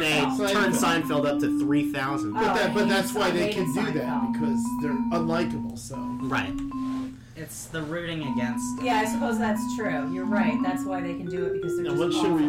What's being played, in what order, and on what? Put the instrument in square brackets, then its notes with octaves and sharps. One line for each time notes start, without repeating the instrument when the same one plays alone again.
[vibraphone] C4
B3
A#3
B3
C#4
C4
D4
D#4
B3
A#3
A#3
B3
B3
C4
B3
B3
A#3
A#3
B3
B3
A#3
B3
C4
C#4
C4
B3
A#3
B3
C4
A#3
A3
B3
C4
A3
A#3
B3
C4
C#4
F#4
G4
F4
F4
D#4
E4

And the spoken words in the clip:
they Seinfeld. turn Seinfeld up to three thousand, Oh, But, that, but that's why they can do that because they're unlikable. So right? It's the rooting against. them. Yeah, I suppose that's true. You're right. That's why they can do it because they're now, just what show we